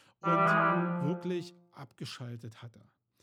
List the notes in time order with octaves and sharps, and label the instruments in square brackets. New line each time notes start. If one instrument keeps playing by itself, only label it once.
[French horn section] E3 [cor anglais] G3
[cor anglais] G3
G#3
G3
[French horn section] F3